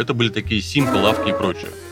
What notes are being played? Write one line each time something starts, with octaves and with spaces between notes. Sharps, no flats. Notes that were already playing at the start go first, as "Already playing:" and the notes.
C4
E5
D#4
A4
C#5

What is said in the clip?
Это были такие симпы, лавки и прочее